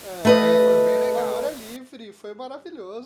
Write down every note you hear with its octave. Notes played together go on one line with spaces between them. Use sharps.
A3 B4 D#5